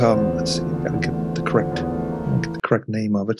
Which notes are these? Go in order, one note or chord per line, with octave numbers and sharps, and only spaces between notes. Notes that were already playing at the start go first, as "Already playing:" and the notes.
Already playing: D3 F3 C4
E2
A3
F3
D3
E2
A3
F3
D3
E2
A3
A#3
E3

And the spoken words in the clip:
Um, let's see, I've got to get the correct, get the correct name of it.